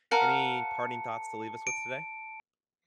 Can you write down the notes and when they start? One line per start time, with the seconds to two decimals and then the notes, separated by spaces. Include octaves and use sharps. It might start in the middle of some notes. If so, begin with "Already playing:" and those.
0.11 A#4 F5 F#5 A5 C#7
1.67 D7